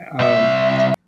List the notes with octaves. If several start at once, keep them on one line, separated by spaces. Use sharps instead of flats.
C2 E5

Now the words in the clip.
Um,